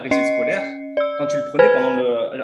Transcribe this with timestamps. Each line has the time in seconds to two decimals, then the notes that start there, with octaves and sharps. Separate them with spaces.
0.11 C#4 D#5 C7 C#7
0.97 D5 E6
1.59 B4 C5 G#5 B5 F6 G#6